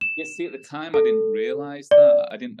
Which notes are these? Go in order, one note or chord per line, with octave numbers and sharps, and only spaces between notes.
E7
A4
D5